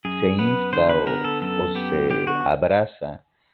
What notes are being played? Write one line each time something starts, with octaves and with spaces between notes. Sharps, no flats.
F#2 G#4
B3 B4
D3 C5
B4
B3 A#4
A4
F#2 A4
B3 G4
D3 G4
F#4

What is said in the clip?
se insta o, o se abraza